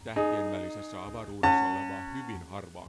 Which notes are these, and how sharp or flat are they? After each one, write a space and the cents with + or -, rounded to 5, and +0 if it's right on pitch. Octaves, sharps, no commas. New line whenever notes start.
D#4 -15 G#4 +15
C#4 +0 F#5 +0 A5 +40